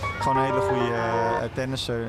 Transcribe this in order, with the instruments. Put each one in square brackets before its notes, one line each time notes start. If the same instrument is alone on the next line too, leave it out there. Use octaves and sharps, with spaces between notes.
[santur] C#6
A#5
G4
G3
G#5
F4
F3
A#4
F4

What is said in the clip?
gewoon een hele goede uh, tennisser.